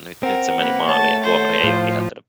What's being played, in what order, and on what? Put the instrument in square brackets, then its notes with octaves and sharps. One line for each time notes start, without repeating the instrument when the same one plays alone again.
[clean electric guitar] C4 [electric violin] A#4 [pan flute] F#5
[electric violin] A#3 B4
[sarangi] A3 [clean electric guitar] C#5 [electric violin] A5
[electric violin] A4 C5
[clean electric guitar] A2 [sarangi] F3 [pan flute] F5